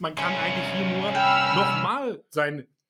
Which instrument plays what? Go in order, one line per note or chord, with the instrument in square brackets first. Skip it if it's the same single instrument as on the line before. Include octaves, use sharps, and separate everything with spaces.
[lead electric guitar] C2 C#4
[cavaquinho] G5 [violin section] B5 E6 F6